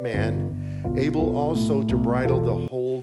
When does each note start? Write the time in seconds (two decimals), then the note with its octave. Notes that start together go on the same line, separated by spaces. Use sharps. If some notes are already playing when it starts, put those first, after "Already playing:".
Already playing: B4 D5
0.14 G1
0.48 G1
0.84 B1 F4
1.18 B1 F4 A4
1.55 A2
1.89 B1
2.24 E1 F4 A4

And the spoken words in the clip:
man, able also to bridle the whole